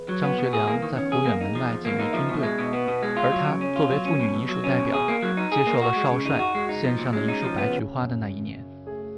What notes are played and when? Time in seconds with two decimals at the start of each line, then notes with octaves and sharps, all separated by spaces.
0.09 F#3
0.24 B3
0.38 B2
0.53 G#4
0.67 A#3
0.82 D#3
0.97 C#4
1.12 G#4
1.26 A#3
1.41 D#4
1.55 F3
1.70 F2
1.85 A#3
1.99 D#4
2.14 F3
2.29 B2
2.43 G#3
2.59 B2
2.73 B3
2.88 B2
3.03 G#3
3.17 F4
3.32 F#3
3.46 C#3
3.61 C#4
3.76 F4
3.91 F#3
4.05 C#4
4.19 B2
4.35 B1
4.49 F#3
4.64 C#4
4.79 B2
4.93 G#4
5.08 A#3
5.22 F#3
5.37 D#4
5.52 G#4
5.67 A#3
5.82 F#4
5.96 G#3
6.11 C#3
6.25 D#4
6.39 F#4
6.55 G#3
6.69 D#4
6.84 F3
6.99 A#2
7.13 G#3
7.28 D#4
7.42 F3
7.58 B3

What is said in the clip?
张学良在抚远门外检阅军队，而他作为妇女遗属代表，接受了少帅献上的一束白菊花的那一年。